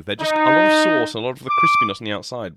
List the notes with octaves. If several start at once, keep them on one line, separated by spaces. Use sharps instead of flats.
D#4
D6